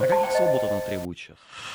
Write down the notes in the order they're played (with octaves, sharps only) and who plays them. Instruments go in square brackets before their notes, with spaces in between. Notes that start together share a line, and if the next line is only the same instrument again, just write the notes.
[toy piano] C5
A5
G5
D#5